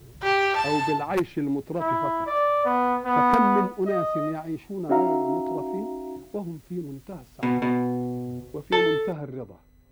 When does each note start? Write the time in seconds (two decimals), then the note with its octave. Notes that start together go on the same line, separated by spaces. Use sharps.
0.23 G4
0.56 A5
1.81 E4
2.27 D5
2.65 B3
3.05 B3
3.87 D#5
4.89 C#4 D#4 F#4 E5 F5 A#5
7.43 B2
7.62 B2
8.72 A4